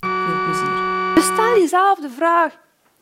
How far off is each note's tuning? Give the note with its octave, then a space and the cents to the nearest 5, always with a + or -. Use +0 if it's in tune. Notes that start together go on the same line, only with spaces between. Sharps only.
F#3 +0 D6 -30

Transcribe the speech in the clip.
Veel plezier. Stel jezelf de vraag: